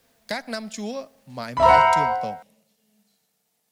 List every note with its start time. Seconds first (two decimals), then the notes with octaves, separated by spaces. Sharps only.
1.57 B5
1.60 E5
1.63 A#5
1.66 C5
1.69 F#5